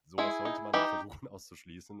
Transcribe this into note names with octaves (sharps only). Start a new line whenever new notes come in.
G#3 E4 G#4
D#4
E3 D#4 G4